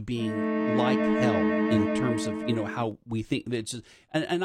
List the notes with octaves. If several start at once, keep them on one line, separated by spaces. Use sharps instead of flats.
A3 D#4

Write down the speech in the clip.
being like hell in terms of you know how we think it's just, and, and